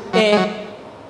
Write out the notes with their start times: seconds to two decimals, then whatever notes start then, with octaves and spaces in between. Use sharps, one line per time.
0.13 F#3
0.32 G#3
0.37 F#3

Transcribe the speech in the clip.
é.